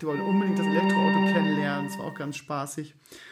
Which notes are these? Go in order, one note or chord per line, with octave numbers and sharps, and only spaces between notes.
G3 A#5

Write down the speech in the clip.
Die wollten unbedingt das Elektroauto kennenlernen. Das war auch ganz spaßig.